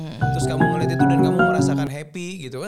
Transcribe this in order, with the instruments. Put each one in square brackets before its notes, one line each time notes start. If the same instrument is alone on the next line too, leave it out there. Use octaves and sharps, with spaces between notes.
[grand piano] C2 F#5 F#6
C3
F3 G#5 G#6
C3
C#3 F#5 F#6
F#3
F#3 F5 F6
C#3